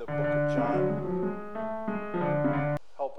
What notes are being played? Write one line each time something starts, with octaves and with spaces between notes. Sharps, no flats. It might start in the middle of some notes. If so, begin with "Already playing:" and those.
D3
D3
C#3
D3
F#3
D3
G#3
F#3
F3
F#3
G#3
A3
G#3
F3
D3
C#3
D3